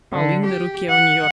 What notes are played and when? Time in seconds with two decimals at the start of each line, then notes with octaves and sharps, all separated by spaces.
0.13 D3
0.46 G4
0.90 F#5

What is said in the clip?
полынь на руке у нее.